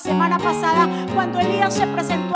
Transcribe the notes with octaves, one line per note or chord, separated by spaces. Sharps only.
F#3 C#4 F#4
D#3 A#3 D#4 G#4
F#3 C4 F#4
A#2 G#3 C4
A#2 G#3 D#4 F#4
C#3 G#3 C#4
F#3 C4 F4